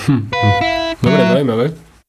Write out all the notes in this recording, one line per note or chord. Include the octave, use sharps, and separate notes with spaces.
B4 F5
E4
F#3 E5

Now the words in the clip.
Hm. Dobre, zaujímavé.